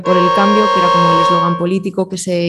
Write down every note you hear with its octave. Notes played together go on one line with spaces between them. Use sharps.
A#4 C5 C#5